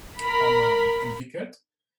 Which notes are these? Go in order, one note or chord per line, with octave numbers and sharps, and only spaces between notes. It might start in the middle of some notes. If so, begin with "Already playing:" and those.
A#4 B5